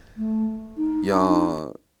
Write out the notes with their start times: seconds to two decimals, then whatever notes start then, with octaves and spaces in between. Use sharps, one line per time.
0.16 A3
0.77 D#4
1.05 D4
1.28 D#4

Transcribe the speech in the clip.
ja